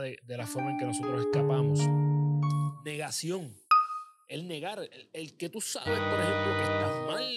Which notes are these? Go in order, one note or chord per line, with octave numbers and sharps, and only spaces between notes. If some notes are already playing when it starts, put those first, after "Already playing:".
D4
G5
G#4
D3
A#3
C#6
D#6
G2 D#3 B4 D#5